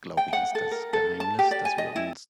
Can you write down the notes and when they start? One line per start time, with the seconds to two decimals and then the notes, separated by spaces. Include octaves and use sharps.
0.17 G5
0.33 F#5
0.55 A4
0.71 A#4
0.93 A4
1.20 A5
1.39 G4
1.51 D5
1.65 G#5
1.78 D#5
1.96 E4